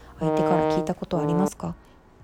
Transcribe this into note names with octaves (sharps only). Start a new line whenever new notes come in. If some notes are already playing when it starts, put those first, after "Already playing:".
D#3
D3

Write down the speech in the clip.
相手から聞いたことはありますか？